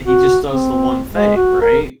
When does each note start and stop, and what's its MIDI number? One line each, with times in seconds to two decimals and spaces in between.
0.06 0.38 66
0.51 1.04 60
1.13 1.34 56
1.36 1.59 66
1.61 1.79 70